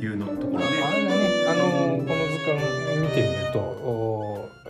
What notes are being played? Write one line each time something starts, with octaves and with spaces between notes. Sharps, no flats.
D#4
D4
C4
C#4
D4 C#5
D4
C#4
B3 D5
F3
D#3
D3
C#3
C#3
C3
C#3
C#5
C3 D5
C3 D#5